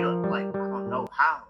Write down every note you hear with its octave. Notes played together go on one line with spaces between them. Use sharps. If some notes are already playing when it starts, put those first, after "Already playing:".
Already playing: F3 A#4
G3
G3
A#2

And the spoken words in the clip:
don't like I don't know how.